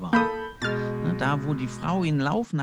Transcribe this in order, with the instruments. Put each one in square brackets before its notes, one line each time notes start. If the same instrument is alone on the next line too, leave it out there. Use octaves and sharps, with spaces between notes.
[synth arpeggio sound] A#3 D#6 [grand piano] A4 B5 G6
[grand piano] B2 G#3 [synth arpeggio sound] F6 A6